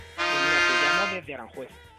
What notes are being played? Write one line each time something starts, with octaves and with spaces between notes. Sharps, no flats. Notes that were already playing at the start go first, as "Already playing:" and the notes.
F3 D#4 F4